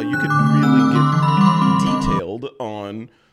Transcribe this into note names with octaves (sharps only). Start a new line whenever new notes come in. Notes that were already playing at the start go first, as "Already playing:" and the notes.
Already playing: D4
D3 F#6
D6
A3
D6
C4 E6
D6
D3
C6
E3 D6
B5
C6
G3 D6
C6
C4 C6
E3 D6